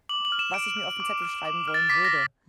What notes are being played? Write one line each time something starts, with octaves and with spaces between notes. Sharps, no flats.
D6 F#7
F#7
F6
E7
D6 D7
F6
D6
F6
D6
F6
A6
D6 B6
A#6